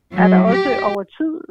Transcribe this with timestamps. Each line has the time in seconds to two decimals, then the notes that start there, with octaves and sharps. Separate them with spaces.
0.13 F#3
0.49 G4